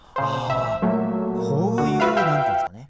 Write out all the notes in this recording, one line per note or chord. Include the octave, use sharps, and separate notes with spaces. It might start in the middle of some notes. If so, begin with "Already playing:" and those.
C#3 C5
A1 E5
A#2 F#3 A3 A#3
C#2 D3 F#4
F4 F#4 B4 E5 F5
E5 F5 G5